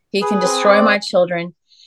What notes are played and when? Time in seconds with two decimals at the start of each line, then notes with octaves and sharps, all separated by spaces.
0.21 G#4 B4
0.44 C4 B4
0.65 C4 D5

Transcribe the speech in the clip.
He can destroy my children.